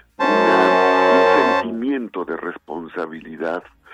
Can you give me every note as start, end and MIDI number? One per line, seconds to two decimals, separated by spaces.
0.20 1.71 42
0.20 1.60 61
0.20 1.60 72
0.20 1.60 81